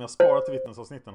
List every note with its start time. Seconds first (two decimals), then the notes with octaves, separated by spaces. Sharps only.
0.20 C5